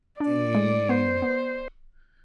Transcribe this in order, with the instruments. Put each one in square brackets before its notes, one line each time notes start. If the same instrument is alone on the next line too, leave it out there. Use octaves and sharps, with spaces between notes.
[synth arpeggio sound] D4 [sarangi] D5
[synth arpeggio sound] G#3
[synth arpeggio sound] B3 [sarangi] C5
[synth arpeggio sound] B3